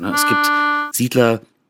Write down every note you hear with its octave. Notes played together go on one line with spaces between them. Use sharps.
D4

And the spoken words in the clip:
Ne? Es gibt Siedler,